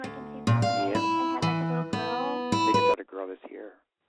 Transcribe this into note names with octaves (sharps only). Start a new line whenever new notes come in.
D2
A#2
F5
E4
E3
B3
E4
B4